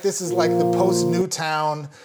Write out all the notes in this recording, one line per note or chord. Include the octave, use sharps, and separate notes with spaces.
A#2 F3 A#3 F4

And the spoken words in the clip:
This is like the post Newtown,